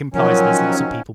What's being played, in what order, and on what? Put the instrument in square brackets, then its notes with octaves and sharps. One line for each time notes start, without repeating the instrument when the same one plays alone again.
[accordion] D#3 F3 F#3 C#4